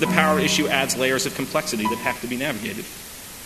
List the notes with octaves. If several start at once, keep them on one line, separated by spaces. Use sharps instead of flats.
F#2 D#3 F#3 B5
B5